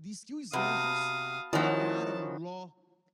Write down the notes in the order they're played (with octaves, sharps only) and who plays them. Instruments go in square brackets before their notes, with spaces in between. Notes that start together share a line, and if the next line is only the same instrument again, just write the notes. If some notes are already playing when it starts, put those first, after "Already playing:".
[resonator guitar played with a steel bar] C3 [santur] B3 F#4 A5 [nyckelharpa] F5 D#6
[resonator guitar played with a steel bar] D#3 F3 [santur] C#4 F#4 E5 [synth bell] E4 [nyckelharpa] A5